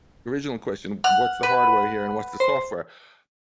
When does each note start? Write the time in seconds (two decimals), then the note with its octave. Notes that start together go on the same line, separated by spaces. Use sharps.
1.04 F#5 F6
1.43 B4
2.40 C5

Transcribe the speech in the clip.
original question, what's the hardware here and what's the software?